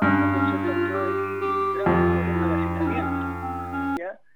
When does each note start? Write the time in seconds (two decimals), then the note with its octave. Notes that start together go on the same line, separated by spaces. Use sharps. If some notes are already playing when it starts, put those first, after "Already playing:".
0.02 G2 C#4
0.32 C#4
0.63 F4
0.94 G4
1.41 G4
1.86 F2 F4
2.33 E4
2.80 E4
2.86 C#4
2.94 C4
3.01 C#4
3.11 C#4
3.41 C4
3.72 C#4